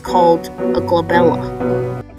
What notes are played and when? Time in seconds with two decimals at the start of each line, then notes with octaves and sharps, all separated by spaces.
0.06 F#3 B3 F#4
0.58 F#3 B3 F#4
1.09 B2 F#3 B3
1.60 B2 F#3 B3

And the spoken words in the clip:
called a glabella.